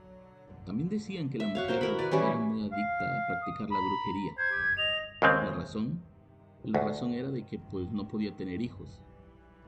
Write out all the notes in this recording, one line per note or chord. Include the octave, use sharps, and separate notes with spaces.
E5
F#4 C#5 F5
F#4 A#4 C5
E4 A#4 B5
F#4 B4 D5
E3 G3 C#4 E4
F5
D#6
A#5 B5
C5 G#6
G4
D#5 F7
D#2 C#3 G#3 C4
D2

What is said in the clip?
También decían que la mujer era muy adicta a practicar la brujería. La razón, la razón era de que pues no podía tener hijos.